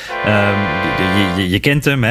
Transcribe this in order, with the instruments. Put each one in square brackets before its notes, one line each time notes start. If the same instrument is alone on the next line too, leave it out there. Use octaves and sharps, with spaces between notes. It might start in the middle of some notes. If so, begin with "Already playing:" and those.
[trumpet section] A3 F4 B4 C5 D5 G5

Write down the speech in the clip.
Um, die, je, je, kent hem, hè?